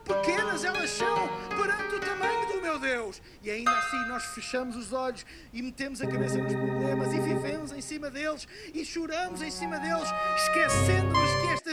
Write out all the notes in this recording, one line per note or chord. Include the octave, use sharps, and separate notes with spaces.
G3
G#3
G#5
A#3
F#3
G#4
G4
F#4
A#4
F5 D#6 E6 G6
C3 G#3 G4 D#5 A#5
F#3
G#5
D#5
G1 C2 C#5
C3 D5 C6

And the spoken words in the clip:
pequenas elas são perante o tamanho do meu Deus. E ainda assim nós fechamos os olhos e metemos a cabeça nos problemas e vivemos em cima deles e choramos em cima deles, esquecendo-nos que esta